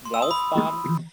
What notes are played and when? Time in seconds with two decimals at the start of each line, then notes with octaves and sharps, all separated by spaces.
0.05 C6
0.14 E6
0.22 D#6
0.31 B5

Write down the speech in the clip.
Laufbahn,